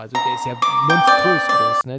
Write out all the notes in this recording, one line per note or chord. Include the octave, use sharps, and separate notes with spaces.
A#5
D6
G5
D5
D5